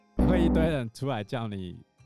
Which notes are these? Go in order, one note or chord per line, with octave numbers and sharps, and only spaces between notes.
B1 G3 B3 D4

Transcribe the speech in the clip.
会一堆人出来叫你